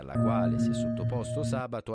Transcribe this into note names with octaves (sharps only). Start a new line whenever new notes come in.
A#2 D#5
A#2
A#2
A#2